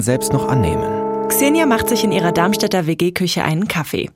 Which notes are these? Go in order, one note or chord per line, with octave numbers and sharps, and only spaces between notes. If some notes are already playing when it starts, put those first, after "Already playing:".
C#3 G#3 E4 A4